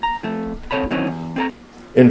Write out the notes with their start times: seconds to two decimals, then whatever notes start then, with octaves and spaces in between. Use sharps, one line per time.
0.03 A#5
0.24 F2 A3
0.71 C4 A4 C#5 A5 B5
0.91 D#3 E3 F#3 C4 C#4
1.07 E2
1.36 C4 A4 A#5